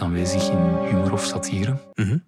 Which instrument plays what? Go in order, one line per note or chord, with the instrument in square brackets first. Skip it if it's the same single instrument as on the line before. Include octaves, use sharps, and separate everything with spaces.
[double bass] G3 C#4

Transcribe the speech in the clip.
aanwezig in humor of satire. Mhm.